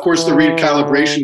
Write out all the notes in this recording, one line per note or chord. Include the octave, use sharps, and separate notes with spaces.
E3
D3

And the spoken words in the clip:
course, the recalibration